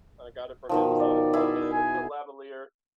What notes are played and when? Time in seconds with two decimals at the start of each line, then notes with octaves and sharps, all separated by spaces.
0.69 B2 D#3 F3
1.01 D5
1.33 E4 G#4
1.72 G#5